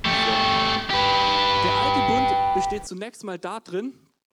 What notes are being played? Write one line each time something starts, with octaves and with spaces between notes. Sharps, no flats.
A3 G4
G4 B4